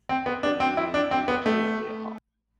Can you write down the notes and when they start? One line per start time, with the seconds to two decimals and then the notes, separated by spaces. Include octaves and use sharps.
0.09 C4
0.26 B3
0.43 D4
0.60 C4
0.77 E4
0.94 D4
1.11 C4
1.28 B3
1.46 A3